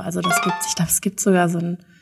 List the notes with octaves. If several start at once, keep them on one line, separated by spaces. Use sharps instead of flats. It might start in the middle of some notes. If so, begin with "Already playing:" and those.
C#6
F5
D6
D#6
A5